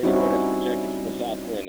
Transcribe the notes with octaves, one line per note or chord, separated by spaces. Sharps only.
G3 C4 C#4 D#4 E4 F#4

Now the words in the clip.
anywhere that's protected from the south wind